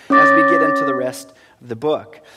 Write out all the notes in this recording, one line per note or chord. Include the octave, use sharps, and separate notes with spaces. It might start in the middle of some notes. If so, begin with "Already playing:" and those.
C#4 C#5 D6 A6 A#6